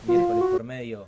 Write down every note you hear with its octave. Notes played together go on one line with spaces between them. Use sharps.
F4
F#4